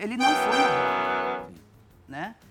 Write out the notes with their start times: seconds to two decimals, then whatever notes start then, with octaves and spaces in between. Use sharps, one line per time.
0.20 F#2 E3 B3 G5
0.51 G5